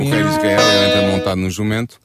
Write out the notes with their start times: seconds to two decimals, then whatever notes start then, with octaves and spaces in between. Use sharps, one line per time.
0.11 D#4
0.58 B3